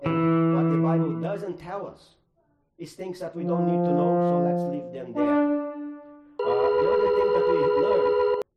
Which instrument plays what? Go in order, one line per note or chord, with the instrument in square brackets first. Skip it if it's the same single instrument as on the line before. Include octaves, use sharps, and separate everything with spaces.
[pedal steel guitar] E3
[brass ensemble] F3
D4
[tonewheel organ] G#4 B4 B5 F6